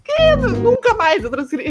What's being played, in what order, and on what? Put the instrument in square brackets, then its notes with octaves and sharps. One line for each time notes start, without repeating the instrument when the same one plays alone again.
[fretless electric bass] G#1 [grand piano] B3
[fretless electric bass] G#2
[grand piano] A#3